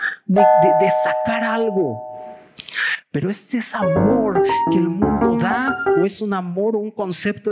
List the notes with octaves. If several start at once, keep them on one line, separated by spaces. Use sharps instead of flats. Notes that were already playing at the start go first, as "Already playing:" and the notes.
D#5 F#5 A5
C#5
G#1
C4
G4
A#5
E3
D2
A#3
F#5
F6
G4